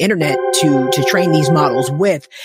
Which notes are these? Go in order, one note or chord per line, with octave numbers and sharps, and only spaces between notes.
F#4 G4 C5 G5